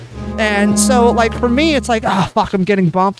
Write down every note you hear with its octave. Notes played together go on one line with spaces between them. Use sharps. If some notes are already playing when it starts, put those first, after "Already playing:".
D2 G#3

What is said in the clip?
and so, like for me, it's like, oh fuck, I'm getting bumped.